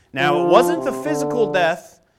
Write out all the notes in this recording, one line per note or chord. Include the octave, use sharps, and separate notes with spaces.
F3
C3
D3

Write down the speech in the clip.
Now, it wasn't the physical death